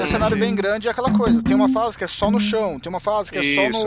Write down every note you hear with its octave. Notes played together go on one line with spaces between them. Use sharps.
F3
F3
G3
G#3
A#3
C4
G#3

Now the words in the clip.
É um cenário Assim. bem grande e é aquela coisa. Tem uma fase que é só no chão, tem uma fase que é só Isso.